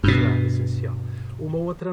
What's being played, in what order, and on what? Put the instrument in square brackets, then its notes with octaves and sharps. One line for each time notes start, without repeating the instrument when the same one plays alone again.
[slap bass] G2 B2